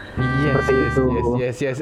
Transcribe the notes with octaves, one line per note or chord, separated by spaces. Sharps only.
D2 B2 G4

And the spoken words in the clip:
Yes, Seperti yes, itu. yes, yes, yes.